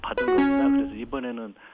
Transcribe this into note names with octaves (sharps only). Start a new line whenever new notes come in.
B4
F#4
C#4